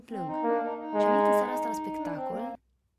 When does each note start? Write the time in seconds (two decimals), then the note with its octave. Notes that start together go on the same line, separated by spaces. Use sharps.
0.09 C4
0.27 D#4
0.43 A#3 D4
0.61 D#4
0.78 D#4
0.94 G#3
1.96 D4
2.14 C4
2.30 A#3